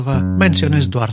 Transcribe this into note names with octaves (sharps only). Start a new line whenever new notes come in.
F#2